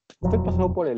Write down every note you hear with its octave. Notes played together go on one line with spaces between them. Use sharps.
E1 F2 F#3